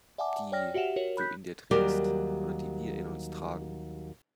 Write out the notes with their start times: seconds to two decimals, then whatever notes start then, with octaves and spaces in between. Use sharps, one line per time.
0.18 D5 E5 F#5 G#5 A5 D6
0.52 C#5 D5 G5 F6 A#6
0.74 F#4 G4 E5 F#5 E7 F7
0.96 F#4 A#4 C#5
1.17 B5 F#6 G6 B6
1.71 D#2 F#3 G3 G4 A#4